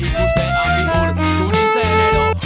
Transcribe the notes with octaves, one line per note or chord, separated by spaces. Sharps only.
E5
F5
E4
D#4
A4
A4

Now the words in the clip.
ikustean bi urtu nintzen ero